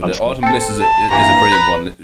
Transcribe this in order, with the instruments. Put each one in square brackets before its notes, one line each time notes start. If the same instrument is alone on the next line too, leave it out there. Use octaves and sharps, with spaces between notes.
[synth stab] C4 A4
[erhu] A5
[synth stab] G2 E3 A#3 [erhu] A#5
[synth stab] B4 B5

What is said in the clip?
constant- Autumn Bliss is a, is a brilliant one